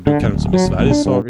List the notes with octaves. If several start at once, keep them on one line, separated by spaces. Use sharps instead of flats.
D3
F#1
D1
F#3
E1
A#1
D4
G2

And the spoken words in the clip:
Du kan som i Sverige